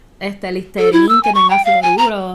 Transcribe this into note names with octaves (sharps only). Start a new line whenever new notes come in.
A4
E4
E6
G#5
C#6
G5
F5
G#5
A#5